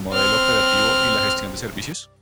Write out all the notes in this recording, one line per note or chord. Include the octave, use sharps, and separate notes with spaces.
C4 F6